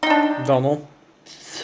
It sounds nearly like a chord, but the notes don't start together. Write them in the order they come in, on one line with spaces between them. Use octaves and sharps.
D#4 G5 D4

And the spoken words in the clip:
да, но.